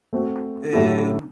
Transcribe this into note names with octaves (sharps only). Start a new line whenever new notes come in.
A3 C4 F#4
A2 F#3 A3 E4 G4